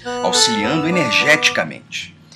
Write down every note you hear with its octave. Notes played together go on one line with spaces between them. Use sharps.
B3 F#6
A4 F#6
B3 E6
D4 D6
B3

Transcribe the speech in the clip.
auxiliando energeticamente.